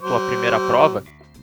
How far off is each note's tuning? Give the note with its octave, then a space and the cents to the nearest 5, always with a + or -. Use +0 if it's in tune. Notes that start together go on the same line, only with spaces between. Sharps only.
F#3 +40 C5 +0 D6 -35